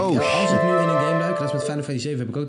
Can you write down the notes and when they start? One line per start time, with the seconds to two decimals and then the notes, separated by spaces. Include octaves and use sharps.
0.16 A4 C5 D5 E5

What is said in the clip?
Oh, ja, als shit. ik nu in een game duik, dat is met Final Fantasy 7, heb ik ook